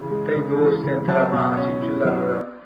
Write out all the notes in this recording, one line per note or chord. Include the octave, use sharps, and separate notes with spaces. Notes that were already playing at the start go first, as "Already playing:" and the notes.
Already playing: C#3 E3
G#3
C#3
E3
C#3
F#3 A5
B2
C#4
E4
F#3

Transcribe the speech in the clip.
کئی دوست ہیں ترا ماں چنچو زر رہا